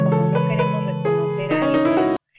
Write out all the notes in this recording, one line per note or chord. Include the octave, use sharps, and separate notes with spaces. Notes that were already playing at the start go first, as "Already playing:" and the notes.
Already playing: C#3 E3 G#3 C#5
A4
B4
B4
G#4
D#4
C#4
D#4
E4
F#4